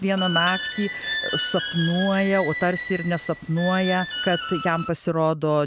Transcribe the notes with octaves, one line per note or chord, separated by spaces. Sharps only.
F#6
A6
B6
A6
F#6
G#6
B6
B6
A6
F#6
E6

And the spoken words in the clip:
vieną naktį sapnuoja, o tarsi ir nesapnuoja, kad jam pasirodo